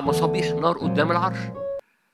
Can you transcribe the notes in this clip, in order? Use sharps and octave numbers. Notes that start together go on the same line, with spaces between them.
D2 D3 E3 B3 A4
A#2 F3 F#3 G#3 C4
C#5